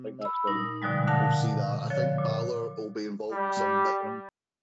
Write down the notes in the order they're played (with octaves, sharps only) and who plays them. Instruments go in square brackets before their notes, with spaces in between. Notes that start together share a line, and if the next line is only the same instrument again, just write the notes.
[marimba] B5 E6
A#2 D#4 A#6
B2 D3 F3 G3 G#3
A#2 D3 F5 F#5 A5 A#6
D3 F3 C#5
A#2
[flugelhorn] G3